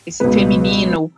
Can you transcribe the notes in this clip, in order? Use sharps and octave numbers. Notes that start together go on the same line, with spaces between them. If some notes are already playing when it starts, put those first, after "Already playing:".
C#2 B2 B4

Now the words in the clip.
esse feminino